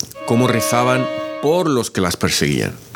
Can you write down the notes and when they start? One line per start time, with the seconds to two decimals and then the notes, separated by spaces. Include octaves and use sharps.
0.19 D#4 C#5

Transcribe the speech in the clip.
cómo rezaban por los que las perseguían